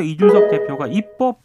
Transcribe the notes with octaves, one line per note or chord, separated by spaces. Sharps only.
G#4
B4
D#5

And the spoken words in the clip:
이준석 대표가 입법